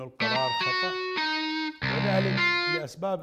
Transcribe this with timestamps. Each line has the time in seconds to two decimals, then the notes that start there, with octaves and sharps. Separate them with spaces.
0.22 A3
0.36 A#5
0.61 F#4
1.17 D#4
1.83 C2
2.37 F4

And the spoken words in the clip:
القرار خطأ وذلك لأسباب